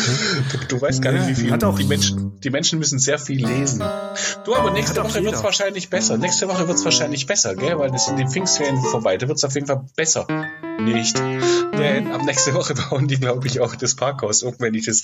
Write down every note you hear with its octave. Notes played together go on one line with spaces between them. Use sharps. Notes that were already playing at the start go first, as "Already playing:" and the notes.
C3
A#2
G2
E2 F#4 A5
G3 G#3
E2 D3 D5 G#5 B5
A2
A5
C#5
G2
B2
F2 G3 C#4 C5 C6
C4 C#5 G#5 A5
A2 E4 G4 C5 F5
D2 G3 E4 F5 G5 A#5
A#4 A5 B5
E3 A3 F#4 A4 A#5 D6
D#3
A6
E4
A3
F5
C3
F4
E6
G#3
E4
A5
C5